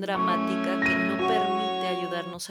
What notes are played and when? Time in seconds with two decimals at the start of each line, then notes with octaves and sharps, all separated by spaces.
0.15 A3 C#4 C#6
0.82 A#6 D#7
1.19 F#4 C#5 C#6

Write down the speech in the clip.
dramática que no permite ayudarnos